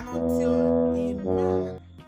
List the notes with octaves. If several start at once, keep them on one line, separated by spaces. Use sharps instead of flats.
E2
F#2